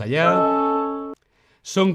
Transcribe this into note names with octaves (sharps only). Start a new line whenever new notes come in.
C#4 A4 D#5 E6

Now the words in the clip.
allá. ¿Son